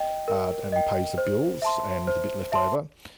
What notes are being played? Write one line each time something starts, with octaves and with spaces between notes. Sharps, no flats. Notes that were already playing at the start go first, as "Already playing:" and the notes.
Already playing: D#5 G5
A#4
D#5 G5
C5
E5 A5 C6
C5
E5 A5 C6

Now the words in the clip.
uh, and pays the bills and with a bit left over,